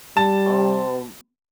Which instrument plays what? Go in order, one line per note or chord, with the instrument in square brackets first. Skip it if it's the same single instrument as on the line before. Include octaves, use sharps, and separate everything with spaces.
[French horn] G3 [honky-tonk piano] A5